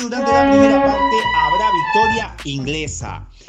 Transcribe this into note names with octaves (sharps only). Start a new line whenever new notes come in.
C#4
B5
A5